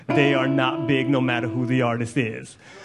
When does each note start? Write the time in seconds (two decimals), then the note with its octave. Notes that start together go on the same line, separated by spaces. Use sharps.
0.10 D4 E4 F4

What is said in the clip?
They are not big no matter who the artist is.